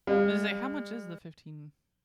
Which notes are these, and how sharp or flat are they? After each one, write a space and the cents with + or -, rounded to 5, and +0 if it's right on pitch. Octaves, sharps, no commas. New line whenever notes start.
G3 +45 F5 +0